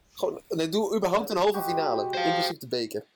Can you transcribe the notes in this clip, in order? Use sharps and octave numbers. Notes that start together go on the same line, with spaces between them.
G#3 F#4 G4
C5 F5